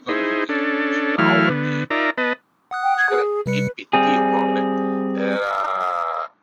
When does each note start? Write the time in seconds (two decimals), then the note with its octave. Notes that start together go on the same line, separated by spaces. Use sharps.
0.09 D#4 E4 G#4 C5
0.49 C#4 D4 A4
1.18 E3 F#3 A3 E4 F5 F6
1.49 D3 B3
1.90 D#4 F4 A#4 D5 E5 A#5
2.18 B3 B4 D#5 A5
2.71 F#5 D#6 F#6
2.83 G5
2.98 G#6
3.09 G#4
3.46 C3 G3 B4 C#7
3.93 G3 C4 G#4